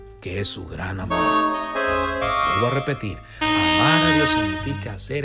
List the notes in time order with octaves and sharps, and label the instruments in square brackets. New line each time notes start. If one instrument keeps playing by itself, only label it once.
[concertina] A3 D#4 C#5 C#6
D#5
C#4 G#4 C5 E5 G#5
D#5 F5 C#6 D6 E6
[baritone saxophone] D#4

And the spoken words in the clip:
que es su gran amor. Vuelvo a repetir, amar a Dios significa hacer